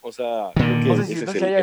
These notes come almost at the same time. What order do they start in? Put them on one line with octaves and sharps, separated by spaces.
D#3 A#2 D3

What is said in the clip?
O sea, creo que No sé si, ese no es sé si el, hay el